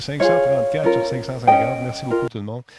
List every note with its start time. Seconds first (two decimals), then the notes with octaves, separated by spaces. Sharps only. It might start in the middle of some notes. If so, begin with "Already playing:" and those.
0.20 F4 G#4 C#5 F5
0.83 C#4 F4 A#4
1.47 C#4 G#4 D#5 G5
2.11 F4 A#4